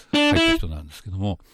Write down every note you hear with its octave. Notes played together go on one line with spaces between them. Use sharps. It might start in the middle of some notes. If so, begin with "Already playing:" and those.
D4
E4